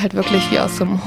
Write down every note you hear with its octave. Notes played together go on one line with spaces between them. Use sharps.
A2 F3 D4 F4